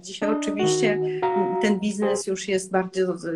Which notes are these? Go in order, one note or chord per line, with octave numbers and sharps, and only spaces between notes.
D4 D#5
D#3 F#4
F#4 F5 A#5
G4 G#4 C5